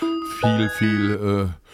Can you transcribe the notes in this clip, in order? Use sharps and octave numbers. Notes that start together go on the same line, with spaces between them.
E4 D#6
D#6
B4 D#5 G#5 F#6
G#6
C#7
E4 B6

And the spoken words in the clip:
viel, viel, äh,